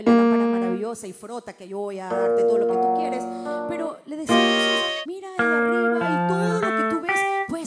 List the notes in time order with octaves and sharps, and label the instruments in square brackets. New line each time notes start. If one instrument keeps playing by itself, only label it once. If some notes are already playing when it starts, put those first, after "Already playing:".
[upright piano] A#3
[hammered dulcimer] A#2
F#3
D4
[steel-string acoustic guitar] A#3 [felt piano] F4 G4 F5 [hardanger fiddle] C#5 D#5
[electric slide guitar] A#3
F3
A3
G4